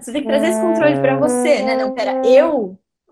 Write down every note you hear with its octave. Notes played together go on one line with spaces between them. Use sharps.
A3
C#3
B3
C4
C4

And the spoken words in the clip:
você tem que trazer esse controle para você, né? Não, pera, eu